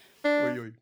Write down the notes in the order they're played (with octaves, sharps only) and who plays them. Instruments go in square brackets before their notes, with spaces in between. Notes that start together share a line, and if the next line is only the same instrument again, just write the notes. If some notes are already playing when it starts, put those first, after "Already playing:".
[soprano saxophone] D4